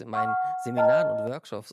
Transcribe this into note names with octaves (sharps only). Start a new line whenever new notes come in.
F#5 C#6 F6
D#5 G5 A5 A#5 F6